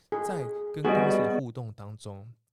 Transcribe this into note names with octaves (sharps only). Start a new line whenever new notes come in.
G#4
G3 B3 F#4 G#4 D#5